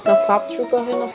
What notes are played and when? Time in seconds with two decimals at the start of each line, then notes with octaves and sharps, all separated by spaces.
0.05 C#4 E5
0.20 B4
0.33 C#4
0.48 E4
0.63 A#4
0.77 A#4
0.91 F#4 C#5